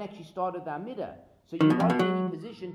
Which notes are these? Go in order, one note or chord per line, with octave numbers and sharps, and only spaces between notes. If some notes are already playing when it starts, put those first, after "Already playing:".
D#3
B2
F2
B2
F#3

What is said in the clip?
actually started the Amidah. So you're not in any position